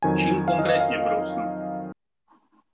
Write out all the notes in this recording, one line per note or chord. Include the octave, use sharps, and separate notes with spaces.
F2 D#3 F#3 G#5
F5
D#5
D#5
F5